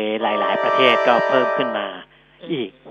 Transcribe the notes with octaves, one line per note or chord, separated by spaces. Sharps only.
E4 G4 A4 D5 D#5 A#5